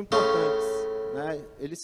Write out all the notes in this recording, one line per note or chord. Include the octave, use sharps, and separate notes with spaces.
A2 C#3 C#4 F4 A4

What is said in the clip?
importantes. Né? Eles